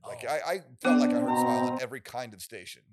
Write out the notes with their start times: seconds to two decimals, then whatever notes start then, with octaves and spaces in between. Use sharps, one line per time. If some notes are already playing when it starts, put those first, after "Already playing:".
0.85 B3 C4 D4 D6
1.28 B2 A#5